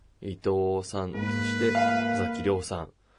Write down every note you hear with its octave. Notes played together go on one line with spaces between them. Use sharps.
G#2 A#3 B4
F5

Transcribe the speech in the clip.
伊藤さん、そして佐々木亮さん、